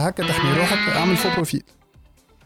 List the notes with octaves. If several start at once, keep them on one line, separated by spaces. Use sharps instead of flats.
E3
F3
G#3
G3
A3
G#3
A3
B3